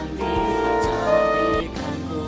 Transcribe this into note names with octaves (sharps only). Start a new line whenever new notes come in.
A2 F3 A#3 A#4
F3 A3 D4 F4
F3 A3 D4 A4 D#5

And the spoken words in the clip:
能上帝他必看顾